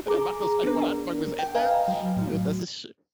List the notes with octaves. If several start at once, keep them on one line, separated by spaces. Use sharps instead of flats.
G#4 A#5 D6
B3 D4 A#4
G5
B4 D#5 F5 G5 G#5 A#5
F#3
A2 F#3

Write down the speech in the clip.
er macht das halt genau. von Anfang bis Ende. Das ist,